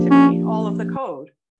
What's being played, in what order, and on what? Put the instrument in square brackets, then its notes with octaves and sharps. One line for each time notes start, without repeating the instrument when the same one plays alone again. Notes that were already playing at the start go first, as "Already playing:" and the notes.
Already playing: [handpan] F3 A#3 D4 G4
[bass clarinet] C#4